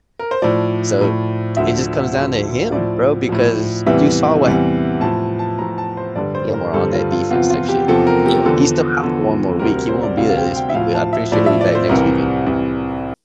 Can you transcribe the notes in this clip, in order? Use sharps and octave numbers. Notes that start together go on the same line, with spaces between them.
A#4
C5
A2 F3 D5
A2 F3
D2 D3 F3 E5
D2 D3 F3
A2 F3 D5
A2 F3
E2 C3 E3 G3 E5
E2 C3 E3 G3
A2 F3 A5
A5
A2 F3 A#5
A5
C5
G2 D3 G3 D5
C5
A#4
G2 D3 G3 A4
F4
F4
E2 C3 F3 F4
F4
G4
E2 C3 F3 A4
A#4
G4
E2 D3 F3 A4
E2 D3 F3
D2 C3 G3 A#4
A#4
C5
D5
D2 C3 G3 F5
F5
G5
G5
E5
A2 F3 F5
A5
E5
A2 F3 D5
E5
D5
C5
C2 C3 E3 A#4
C2 C3 E3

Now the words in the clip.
So it just comes down to him, bro, because you saw what Gilmore on that defense type shit. Yeah. He's still out for one more week. He won't be there this week, but I'm pretty sure he'll be back next weekend.